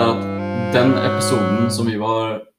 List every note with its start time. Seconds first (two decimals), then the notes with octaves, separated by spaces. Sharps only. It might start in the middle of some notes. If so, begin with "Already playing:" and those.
Already playing: G2 E3
0.39 F3
0.87 G#2 F#3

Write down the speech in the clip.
er at den episoden som vi var